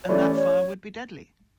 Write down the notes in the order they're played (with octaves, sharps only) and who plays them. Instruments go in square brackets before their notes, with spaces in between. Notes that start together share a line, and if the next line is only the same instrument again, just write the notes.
[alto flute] C#5
[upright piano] E3 A3 C#4 G4 [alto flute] D5
[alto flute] C#5